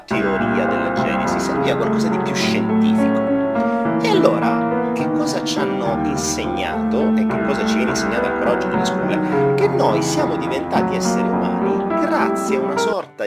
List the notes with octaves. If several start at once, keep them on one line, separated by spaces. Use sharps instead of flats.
C2
A#2
C4
C2
F2
C#3
A3
F#3
A2
A3
C#4
C#4
A#3
E3
E3
A#3
B3
D#3
D#3
G3
D#2
D#2
F3
A3
A3
C2
A3
C2
B3
F#3
F#3
D#3
C#3
F2
E3
F2
F2
F#3
A#3
F2
G3
E4
G3
G3
A#4